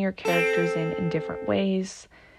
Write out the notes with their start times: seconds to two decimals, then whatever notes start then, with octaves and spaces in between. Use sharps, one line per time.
0.25 C4 A4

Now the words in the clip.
your characters in in different ways.